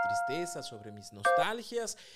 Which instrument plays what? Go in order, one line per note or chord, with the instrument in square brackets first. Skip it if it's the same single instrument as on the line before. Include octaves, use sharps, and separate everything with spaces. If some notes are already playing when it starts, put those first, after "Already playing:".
Already playing: [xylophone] F5 A#5 F6
C5 F5 D6 G6